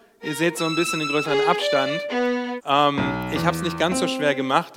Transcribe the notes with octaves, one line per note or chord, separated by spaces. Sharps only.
A#4
E6
G#4
D5
B3
B1
E2
C4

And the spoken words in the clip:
ihr seht so ein bisschen den größeren Abstand. Ähm, ich habe es nicht ganz so schwer gemacht.